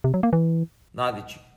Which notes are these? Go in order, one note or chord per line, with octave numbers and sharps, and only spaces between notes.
C3
F#3
A#3
E3